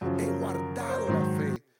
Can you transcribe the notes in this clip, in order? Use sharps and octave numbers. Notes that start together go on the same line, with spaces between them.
F#2 C#3 F3 F#4
A#4
A#4
C#5
C5
A#4
G#2 D#3 F#3 C5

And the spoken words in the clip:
he guardado la fe.